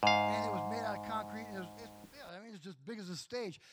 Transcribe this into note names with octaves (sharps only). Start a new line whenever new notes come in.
G#2 F5